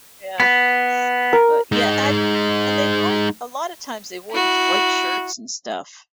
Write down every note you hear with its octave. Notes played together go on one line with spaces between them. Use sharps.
B3
A#4
G#3 D#4
E4 F#4